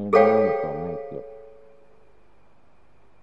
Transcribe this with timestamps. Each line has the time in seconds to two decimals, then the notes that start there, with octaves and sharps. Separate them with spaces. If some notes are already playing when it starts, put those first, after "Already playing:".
0.13 G#4 A4 C5 C#5 F5 G5